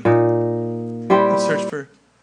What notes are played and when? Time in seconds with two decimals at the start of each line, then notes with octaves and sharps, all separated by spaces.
0.05 A#2 D#4
1.10 G3 E4 G4 C5